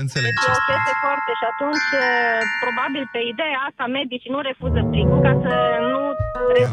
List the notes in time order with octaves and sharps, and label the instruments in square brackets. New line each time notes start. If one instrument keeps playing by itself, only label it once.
[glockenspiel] G#6 A#6 E7
A5 C6 C#6 E6 F6 G#6
A5 C7
F#6 G6 A6 C7 D7
A#5 A6 A#6
F#6 C7 D7 F7
[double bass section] D#2 A2
G#1 F2 C#3 F3 F#3 B3
[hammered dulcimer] D#5
B3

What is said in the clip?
Înțeleg deci ce e o spuneți. chestie foarte și atunci, uh, probabil pe ideea asta, medicii nu refuză plicul ca să nu repete credeți